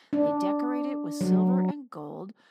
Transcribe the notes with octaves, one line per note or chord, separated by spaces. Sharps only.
D4
F#3